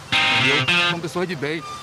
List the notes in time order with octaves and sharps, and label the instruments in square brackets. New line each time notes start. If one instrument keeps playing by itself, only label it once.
[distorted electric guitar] C4 D#4
C3
F3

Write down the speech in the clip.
entendeu? São pessoas de bem.